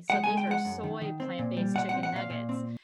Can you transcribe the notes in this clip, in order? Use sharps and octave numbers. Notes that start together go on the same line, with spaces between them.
G#3 F#5
G#3 G#5
G5
G#3 F#5
F#2
D#3
D#3
C4
A#2
G3
A#2 F#5
C4 F#5
F#5
A#2 F5
A#2
C4